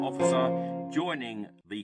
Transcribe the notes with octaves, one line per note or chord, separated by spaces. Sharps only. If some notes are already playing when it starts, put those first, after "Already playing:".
Already playing: C#3 F#3 C#4
F3 A#3 F4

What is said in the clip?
Officer, joining the